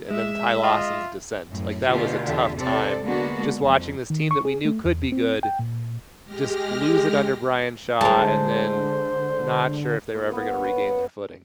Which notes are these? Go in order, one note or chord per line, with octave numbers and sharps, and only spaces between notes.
G#3 E5
F4 D#5
F#2 A2
B2 D3 A3 F4 G4
E2 D3 F4 G4 E5
C3 C4 A4 D5
D3 G#3 A#3 B3 D4 F#4
F2
D#3
C#6
G#4
A3
E2
C4
G5
A#2
G#3 G4 F6 A#6
D3 G#3 A#4 C5 A5
A#2
B3
C#5
B4
F#5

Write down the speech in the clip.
and then Ty Lawson's descent. Like that was a tough time just watching this team that we knew could be good just lose it under Brian Shaw and then not sure if they were ever going to regain their footing.